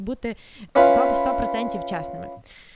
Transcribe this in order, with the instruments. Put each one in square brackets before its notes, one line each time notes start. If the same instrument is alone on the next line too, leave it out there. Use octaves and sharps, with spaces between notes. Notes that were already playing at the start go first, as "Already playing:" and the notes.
[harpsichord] C#4 E4 F4 B4